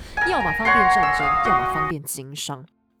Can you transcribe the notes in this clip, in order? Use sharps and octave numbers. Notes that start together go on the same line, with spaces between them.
A#4 G#5
A#5
C#5 F#5 A#5 C6
E6
F5 D#6
F#4 D#5